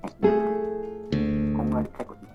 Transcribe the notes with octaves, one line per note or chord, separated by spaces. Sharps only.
A3 E4 G#4
D2